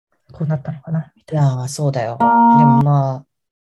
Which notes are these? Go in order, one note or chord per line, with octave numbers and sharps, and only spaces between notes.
A#3